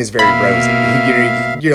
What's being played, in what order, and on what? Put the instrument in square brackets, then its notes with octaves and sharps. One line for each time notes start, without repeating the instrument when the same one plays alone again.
[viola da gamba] B2 A#3 [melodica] E5 F5 [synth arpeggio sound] B5